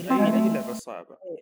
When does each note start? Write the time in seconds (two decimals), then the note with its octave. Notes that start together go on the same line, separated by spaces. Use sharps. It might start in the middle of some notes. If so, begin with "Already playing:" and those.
0.10 C4
0.18 G#3
0.26 A3